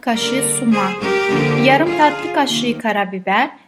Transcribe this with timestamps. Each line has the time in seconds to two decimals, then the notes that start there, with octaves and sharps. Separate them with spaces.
0.14 D3 G3 A#3 A#4 D5
0.72 G#4 C5
1.00 G4 A#4
1.29 D3 F3 A#3
1.86 F4 G#4
2.44 C3 D#3 A#3